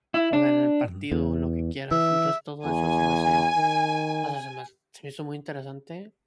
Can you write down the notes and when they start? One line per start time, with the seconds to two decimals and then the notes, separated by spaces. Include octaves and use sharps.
0.14 E4
0.33 D4
1.12 E2
1.91 E3 E5
2.65 E2 G#5
3.57 D#3